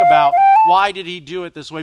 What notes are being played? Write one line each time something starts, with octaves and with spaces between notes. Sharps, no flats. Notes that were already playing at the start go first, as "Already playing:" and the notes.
Already playing: F5
F5
G5
A5